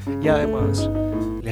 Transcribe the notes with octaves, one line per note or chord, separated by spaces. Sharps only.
C#3
A3
A3
C#3
D#4
D#4
A2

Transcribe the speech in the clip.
y además le